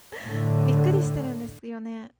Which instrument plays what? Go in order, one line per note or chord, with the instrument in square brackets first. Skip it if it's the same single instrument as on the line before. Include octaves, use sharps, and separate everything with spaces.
[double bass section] A2 D3